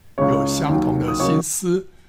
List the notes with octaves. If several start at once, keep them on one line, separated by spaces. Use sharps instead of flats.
C#2 C#3 G#3 C#4 C#5 C#6
D#2 D#3 F#3
D#6
C#3 F#3 A#3 D#4 C#5 C#6